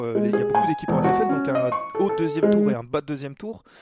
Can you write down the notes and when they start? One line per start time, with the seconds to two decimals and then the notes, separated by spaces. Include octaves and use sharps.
0.15 G#3
0.33 G#4
0.55 G#5
0.88 E1
1.04 F#4
1.29 C#4
1.55 D#5
1.72 C#6
1.95 A4
2.09 A4
2.43 G#3